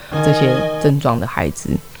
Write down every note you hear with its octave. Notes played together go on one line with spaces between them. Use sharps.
D#3 D#5 G#5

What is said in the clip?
这些症状的孩子，